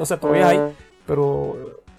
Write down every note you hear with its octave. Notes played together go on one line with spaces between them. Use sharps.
D3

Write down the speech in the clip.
O sea, todavía hay, pero